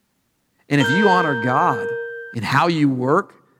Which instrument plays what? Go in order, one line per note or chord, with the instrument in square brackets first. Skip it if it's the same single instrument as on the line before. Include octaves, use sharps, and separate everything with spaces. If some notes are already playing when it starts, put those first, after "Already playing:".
[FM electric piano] A#4 [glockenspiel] G6 G7